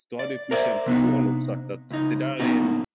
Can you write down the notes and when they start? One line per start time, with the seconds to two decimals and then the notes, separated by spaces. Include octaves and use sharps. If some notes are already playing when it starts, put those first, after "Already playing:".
0.19 D5
0.51 A#4 C5 D5 E5
0.86 C3 B3 D4 D#4
1.91 C#2 D#4
2.39 A#2 D3 B3 C#4 D#4 F#4